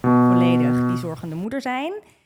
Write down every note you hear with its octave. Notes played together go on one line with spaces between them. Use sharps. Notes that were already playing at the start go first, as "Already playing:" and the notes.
B2